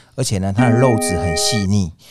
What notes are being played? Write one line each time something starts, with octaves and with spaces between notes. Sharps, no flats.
B3 G#4 D#5 G5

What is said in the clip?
而且呢，它的肉质很细腻，